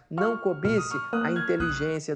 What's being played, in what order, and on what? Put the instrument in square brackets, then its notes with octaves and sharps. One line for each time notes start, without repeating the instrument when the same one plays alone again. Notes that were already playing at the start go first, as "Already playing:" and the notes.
[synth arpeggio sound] F4 [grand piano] C#6 F6
[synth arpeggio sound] B2 [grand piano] F6
[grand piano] D#6
C#6 F6
[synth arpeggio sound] A#3 [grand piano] D#6 F#6
[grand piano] F6 G#6
[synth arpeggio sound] B1 [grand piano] D#6 F#6